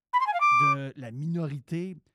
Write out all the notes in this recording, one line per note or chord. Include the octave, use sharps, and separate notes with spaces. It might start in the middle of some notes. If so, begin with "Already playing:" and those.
B5
C6
G#5
F5
D6